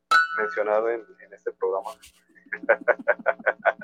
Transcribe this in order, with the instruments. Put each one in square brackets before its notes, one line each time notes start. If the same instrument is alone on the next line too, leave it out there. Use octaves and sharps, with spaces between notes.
[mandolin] E6 F#6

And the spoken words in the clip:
mencionar en, este programa.